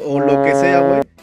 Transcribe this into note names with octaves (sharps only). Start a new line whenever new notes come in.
C#3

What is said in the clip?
o lo que sea, güey,